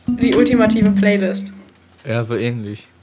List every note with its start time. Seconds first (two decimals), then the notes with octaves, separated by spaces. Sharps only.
0.08 B3
0.23 C4
0.37 D4
0.53 B3
0.67 A3
0.82 G3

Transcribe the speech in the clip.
die ultimative Playlist. Ja, so ähnlich.